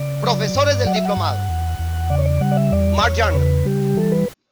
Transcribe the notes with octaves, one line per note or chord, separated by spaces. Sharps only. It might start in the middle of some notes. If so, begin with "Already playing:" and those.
Already playing: C#3 D5
F#3
G2
F#3 F#5
E5
F#5
G2
E2
E2
C#3 D5
C#5
D5
G3 F#5
D5
E5
E2 D5
E2 C#5
C#3 B4
G3 G4
E3 A4
B4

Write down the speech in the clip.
profesores del diplomado, Mark Jarnow.